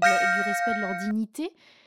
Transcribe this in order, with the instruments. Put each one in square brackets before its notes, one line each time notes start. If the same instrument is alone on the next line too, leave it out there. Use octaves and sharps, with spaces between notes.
[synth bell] F5 F6 G6 A#6 C#7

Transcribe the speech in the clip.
du respect de leur dignité.